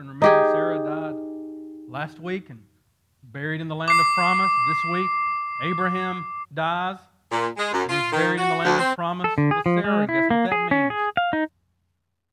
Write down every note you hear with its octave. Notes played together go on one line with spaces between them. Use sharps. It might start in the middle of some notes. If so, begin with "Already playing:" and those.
D#4 G4 G#4
D6 C7
A#2
G#3
F#2
F4
D#3
F#4
D2
C4
A4
D3
G#4
F3
G#3
E4
A#3
G#4
C#4
G#4
F5
D#4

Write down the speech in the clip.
And remember, Sarah died last week and buried in the land of promise. This week, Abraham dies and is buried in the land of promise with Sarah. And guess what that means?